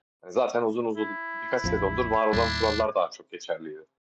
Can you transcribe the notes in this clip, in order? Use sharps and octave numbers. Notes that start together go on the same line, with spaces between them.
E4
A1 E2 F3
D#2 A2 G3 D4